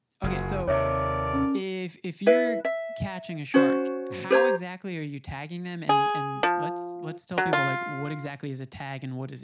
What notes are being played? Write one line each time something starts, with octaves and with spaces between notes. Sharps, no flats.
F#1 F4 F#4 G#4
D#2 C3 A4 A#4 C#5 D5 E5 D6
C#4
E4 B4 E5
E5
C#4 F#4 C5
G4 C5 C#5 A#5
G#4
F3
F#3
F4